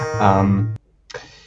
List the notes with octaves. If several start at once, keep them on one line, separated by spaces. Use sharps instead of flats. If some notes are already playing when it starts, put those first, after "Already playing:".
Already playing: D#3
A2
A2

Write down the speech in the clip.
Um,